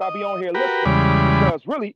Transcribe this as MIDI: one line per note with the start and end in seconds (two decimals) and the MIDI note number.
0.01 0.40 75
0.55 0.85 66
0.55 0.85 67
0.55 0.85 70
0.55 0.85 71
0.85 1.49 40
0.85 1.49 49
0.85 1.49 55
0.85 1.49 56
0.85 1.49 74
0.85 1.49 83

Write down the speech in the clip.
I'll be on here listening because really